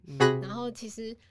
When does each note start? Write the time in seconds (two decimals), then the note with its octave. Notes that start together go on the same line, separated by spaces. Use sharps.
0.20 C3 F#4 G#4 B5 F#6 A#6